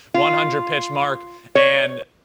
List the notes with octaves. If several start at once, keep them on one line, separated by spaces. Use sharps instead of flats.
F4
C#5